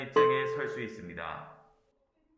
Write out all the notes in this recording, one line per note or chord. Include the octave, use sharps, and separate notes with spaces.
A4 C6